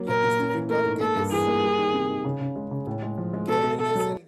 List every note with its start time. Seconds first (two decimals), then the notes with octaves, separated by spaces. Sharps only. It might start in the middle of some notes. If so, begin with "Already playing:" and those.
Already playing: F#3 A#3
0.08 A#2 A#4
0.24 A#2
0.39 C#4
0.55 E3
0.70 A3 A#4
0.85 G#2
1.01 A#3 A4
1.16 G2
1.32 E3 G#4
1.47 A#3
1.62 G3
1.78 D#3
1.94 C3
2.09 D#3
2.25 C#3
2.41 C#3
2.56 G#3
2.71 C#3
2.87 A2
3.02 G#3
3.18 F3
3.33 G#3
3.48 B2 A4
3.64 B2
3.80 B2 A4
3.95 F#3